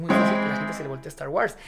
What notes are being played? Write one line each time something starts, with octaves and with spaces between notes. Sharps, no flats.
E3 G#3 C4 E4